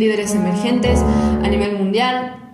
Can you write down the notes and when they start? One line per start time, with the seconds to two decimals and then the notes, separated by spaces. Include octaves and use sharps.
0.22 G#3
0.89 D2